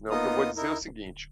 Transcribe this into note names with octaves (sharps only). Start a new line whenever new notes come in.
A#3 B3 D#4 F4 D#5 D#6
D#4 E4 A#4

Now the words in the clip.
Né? O que eu vou dizer é o seguinte: